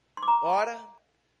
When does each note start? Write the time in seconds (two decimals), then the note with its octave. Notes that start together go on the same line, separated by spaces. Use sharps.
0.17 C6
0.23 D6
0.28 A#5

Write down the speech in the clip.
ora